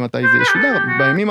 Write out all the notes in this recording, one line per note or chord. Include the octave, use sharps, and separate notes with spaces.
C5
B4
G4
A4
G4
F#4
G4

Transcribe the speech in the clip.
מתי זה ישודר, בימים